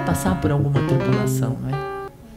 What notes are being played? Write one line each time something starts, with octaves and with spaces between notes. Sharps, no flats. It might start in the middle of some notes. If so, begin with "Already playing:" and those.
Already playing: C#3
F2
F2
G2
G#2
A#2 D#3
F3
C3
G3
C3
G#3
C3
G4